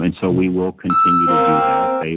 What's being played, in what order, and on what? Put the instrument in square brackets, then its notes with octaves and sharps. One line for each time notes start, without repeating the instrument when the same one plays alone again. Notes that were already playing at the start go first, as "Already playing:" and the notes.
[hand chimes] E6
[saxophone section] A#3 C4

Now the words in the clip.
and so we will continue to do that. They